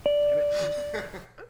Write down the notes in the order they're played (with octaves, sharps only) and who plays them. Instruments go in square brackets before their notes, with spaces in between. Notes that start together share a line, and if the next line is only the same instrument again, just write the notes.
[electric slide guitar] D5